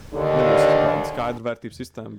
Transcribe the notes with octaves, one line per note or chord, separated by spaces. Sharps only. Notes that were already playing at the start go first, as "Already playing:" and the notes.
D#2 D3